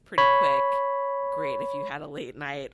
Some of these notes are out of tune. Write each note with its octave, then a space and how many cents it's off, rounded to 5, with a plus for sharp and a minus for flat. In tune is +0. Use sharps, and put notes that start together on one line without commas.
C#5 +0 B5 +0